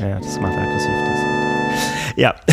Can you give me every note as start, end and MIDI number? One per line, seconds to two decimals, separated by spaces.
0.20 2.21 38
0.20 2.21 47
0.20 2.21 59
0.20 2.21 81